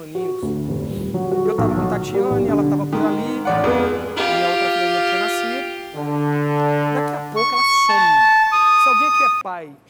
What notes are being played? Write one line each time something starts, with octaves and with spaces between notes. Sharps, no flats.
F#4
D2
F1
D#1
F#3
F#4
A4
B1
F#3
G3
B1
D3
G#2 D#3
A1 D5 F#5
F2 B3 G#4
F4 G4
D3
C#6
C#6
A5
D#6